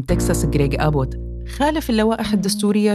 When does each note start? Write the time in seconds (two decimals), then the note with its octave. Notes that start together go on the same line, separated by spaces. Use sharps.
0.09 A#1
2.24 G#3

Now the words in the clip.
تكساس غريغ أبوت خالف اللوائح الدستورية